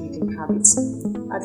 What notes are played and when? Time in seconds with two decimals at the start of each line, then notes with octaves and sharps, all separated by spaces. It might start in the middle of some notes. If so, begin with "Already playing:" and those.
0.22 G#3
0.49 G#3
0.77 C4
1.05 G#3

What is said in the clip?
reading habits. At